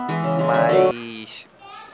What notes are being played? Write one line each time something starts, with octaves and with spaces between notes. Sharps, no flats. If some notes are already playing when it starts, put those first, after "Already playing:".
Already playing: B3 E5
E3 G#3
C#3
E3 G#3
D3 E5
F#3 A3